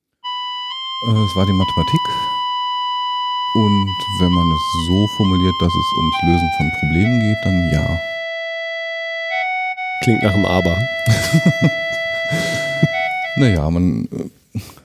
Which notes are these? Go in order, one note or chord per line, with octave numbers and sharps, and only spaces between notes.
B5
C6
C6
B5
B5
C6
B5
C6
C6
G5
F#5
E5
F#5
F#5
E5
F#5
E5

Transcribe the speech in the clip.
Äh, es war die Mathematik. Und wenn man es so formuliert, dass es ums Lösen von Problemen geht, dann ja. Klingt nach einem Aber. naja, man äh,